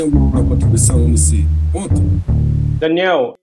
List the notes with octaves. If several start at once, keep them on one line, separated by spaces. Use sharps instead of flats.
C#2 G#3
F1 C#2 C#4
D1 G#2 C3
D#2 D3 D#3
G1 F2 D4
D1 D2